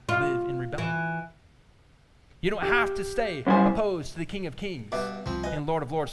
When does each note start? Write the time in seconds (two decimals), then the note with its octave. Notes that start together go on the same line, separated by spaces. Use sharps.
0.09 F4
0.78 E3
2.62 G4
3.47 B1 G3 C#4 E4 C5 G#5
4.92 G2 B2 B4 E5 D6
5.26 C2 C3 F3 C4
5.43 B4 D#5 G#5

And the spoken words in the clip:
live in rebellion. You don't have to stay opposed to the King of Kings and Lord of Lords.